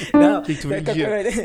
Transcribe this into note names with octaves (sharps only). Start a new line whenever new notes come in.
D4